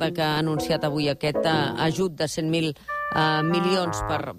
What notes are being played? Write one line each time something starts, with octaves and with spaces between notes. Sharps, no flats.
F3
B3 E4 A#4 C5 F#5
A3 C#4 B4 C#5 D#5 E5
A#2 E3 F#3 A#3
D5
G3
G#2